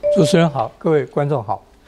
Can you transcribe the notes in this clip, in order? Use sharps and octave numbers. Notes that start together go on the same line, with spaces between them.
D5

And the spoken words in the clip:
主持人好，各位观众好。